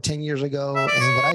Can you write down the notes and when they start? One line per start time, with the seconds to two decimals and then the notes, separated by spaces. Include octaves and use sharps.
0.75 E5
0.88 D5
1.01 C#5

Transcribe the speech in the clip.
10 years ago. And what I